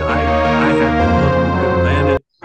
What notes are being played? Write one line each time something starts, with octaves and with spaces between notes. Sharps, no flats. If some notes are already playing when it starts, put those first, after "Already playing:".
Already playing: D#2 C#5
A#3
D#4
D#3 A#4
D#2
A#3
F2 C5
C#3
F2
F#3
F2
C#3